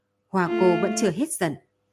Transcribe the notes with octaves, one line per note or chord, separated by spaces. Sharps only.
A3 F4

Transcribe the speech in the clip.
Hoa cô vẫn chưa hết giận.